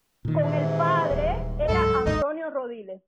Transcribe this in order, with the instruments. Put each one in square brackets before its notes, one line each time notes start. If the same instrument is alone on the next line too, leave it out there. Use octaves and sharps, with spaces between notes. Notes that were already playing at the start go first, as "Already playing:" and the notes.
[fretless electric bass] A#2 D#3
[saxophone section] G#2 C3 E3
[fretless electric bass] D#1
[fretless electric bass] C#2 G#2 F#3 [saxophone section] A4
[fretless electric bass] G1 D2 G#2 [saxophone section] D#4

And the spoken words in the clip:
con el padre era Antonio Rodiles.